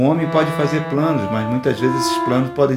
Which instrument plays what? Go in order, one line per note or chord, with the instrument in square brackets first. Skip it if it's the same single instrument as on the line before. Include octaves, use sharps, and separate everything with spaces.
[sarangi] E3
D4
[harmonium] E4 [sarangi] F4